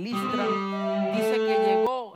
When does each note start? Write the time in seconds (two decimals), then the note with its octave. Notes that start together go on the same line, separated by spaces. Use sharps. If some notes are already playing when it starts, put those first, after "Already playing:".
0.13 G3 D#6
0.22 C4
0.29 B3
0.38 A3
0.46 G3
0.72 D#5
0.80 E5
1.13 A3
1.47 G5